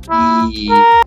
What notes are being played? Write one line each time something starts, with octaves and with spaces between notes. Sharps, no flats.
E4
A#4